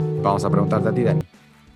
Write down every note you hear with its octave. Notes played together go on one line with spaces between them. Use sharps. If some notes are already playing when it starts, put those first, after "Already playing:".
Already playing: D#3 F#4 A4
C3
D#3 F#3
C3 F#4
D#3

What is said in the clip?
Vamos a preguntarte a ti, Dani.